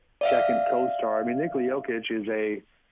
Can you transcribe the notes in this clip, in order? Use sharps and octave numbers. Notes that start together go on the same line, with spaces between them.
D5 E5 F5